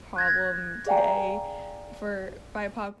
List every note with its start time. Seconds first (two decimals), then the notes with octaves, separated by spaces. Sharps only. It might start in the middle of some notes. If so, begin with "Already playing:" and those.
0.16 F#6 G#6 A#6
0.86 G#4 D5 F5 G5 G#5 A#5